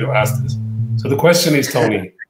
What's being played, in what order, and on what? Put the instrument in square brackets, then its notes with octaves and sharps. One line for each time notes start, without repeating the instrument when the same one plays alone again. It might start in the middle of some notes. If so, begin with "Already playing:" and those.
Already playing: [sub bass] C3
[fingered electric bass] A2
A#2
A2
[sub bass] A#2